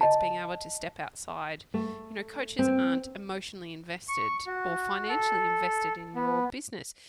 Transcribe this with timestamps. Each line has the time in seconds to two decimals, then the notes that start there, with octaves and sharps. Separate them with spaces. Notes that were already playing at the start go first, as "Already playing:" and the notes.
0.01 D#5 A5
1.74 A3
2.59 C4
4.09 C#6
4.47 F#4
5.08 A4
6.15 B3